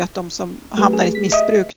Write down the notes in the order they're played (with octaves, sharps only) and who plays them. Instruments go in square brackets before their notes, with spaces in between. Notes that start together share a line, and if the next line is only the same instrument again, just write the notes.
[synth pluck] A3 G4 B4
G#4
B6
[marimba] D#5 E5 D#6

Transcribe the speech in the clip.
att de som hamnar i ett missbruk